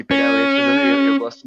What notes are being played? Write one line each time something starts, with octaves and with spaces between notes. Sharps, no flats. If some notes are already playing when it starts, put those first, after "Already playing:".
C#4